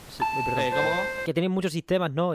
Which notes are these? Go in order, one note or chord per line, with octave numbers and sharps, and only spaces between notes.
A5
C5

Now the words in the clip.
Sí, perdón, eh, ¿cómo, Que tienen muchos sistemas, ¿no?